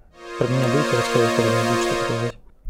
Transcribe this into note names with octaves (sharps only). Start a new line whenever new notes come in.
A#3 F4 C5 C#5 D#5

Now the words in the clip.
Про меня будете рассказывать, когда мне будет что показать?